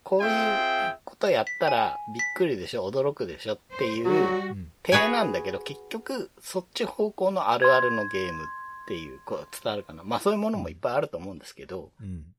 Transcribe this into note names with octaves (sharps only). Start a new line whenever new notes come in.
C4 F4 G#4 E5 G5
B6
G#5
B6
C5
F#3 G3 F#4
F#4 G#4 B4 C#5 G#5
C6 G#6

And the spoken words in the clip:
こういうことやったらびっくりでしょ、驚くでしょっていう、うん。体なんだけど、結局、そっち方向のあるあるのゲームっていう、こう伝わるかな。まあそういうものもいっぱいあると思うんですけど、うん。